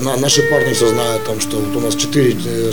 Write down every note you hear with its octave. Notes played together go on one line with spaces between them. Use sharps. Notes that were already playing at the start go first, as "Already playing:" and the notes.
A#4
A4
D4
F3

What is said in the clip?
на- наши парни все знают, там, что вот у нас четыре э,